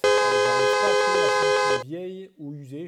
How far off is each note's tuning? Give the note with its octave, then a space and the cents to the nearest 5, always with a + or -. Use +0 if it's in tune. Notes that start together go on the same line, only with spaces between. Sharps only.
G#4 +0 C5 -35